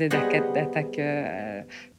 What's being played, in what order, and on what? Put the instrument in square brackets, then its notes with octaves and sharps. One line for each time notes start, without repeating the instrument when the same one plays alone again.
[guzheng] G3 B3 G#4 C5 D#5 F#5